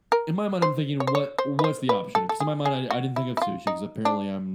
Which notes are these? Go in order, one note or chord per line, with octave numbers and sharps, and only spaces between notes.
A#4
C5
C#5
C5
C#5
C5
B4
C5
B4
A4
A4
G#4
G#4
F#4
E4
E4
F4
D#4
D4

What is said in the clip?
In my mind, I'm thinking, what what's the option? Because in my mind, I, I didn't think of sushi because apparently I'm